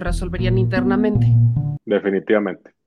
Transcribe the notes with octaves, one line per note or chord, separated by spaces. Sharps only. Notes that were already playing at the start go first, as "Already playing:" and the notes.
E1
A#2
B3
A#2
D3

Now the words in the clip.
resolverían internamente. Definitivamente.